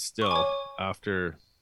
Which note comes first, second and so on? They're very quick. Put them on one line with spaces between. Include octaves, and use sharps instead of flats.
C#6 D6 G#5 C#5